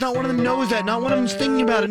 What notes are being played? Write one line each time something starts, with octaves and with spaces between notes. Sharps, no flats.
E3
E3
F#3
G3
A3